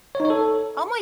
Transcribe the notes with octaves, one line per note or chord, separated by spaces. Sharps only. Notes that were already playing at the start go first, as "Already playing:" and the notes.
C#5
D#4
C#5
A4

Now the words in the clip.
Ama